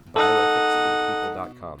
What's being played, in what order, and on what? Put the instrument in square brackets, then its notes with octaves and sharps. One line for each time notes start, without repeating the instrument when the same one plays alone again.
[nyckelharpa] D#4 F#5 [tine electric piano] A4